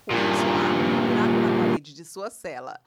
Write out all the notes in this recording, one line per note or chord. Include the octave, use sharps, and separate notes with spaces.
G2 A#2